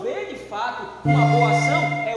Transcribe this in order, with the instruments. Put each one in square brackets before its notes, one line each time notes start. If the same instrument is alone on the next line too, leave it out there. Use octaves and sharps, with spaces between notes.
[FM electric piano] D3 [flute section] F5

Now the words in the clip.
ver de fato uma boa ação, é